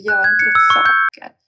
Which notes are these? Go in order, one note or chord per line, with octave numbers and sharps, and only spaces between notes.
F#6
G#6
C#7
E6
C#6
G6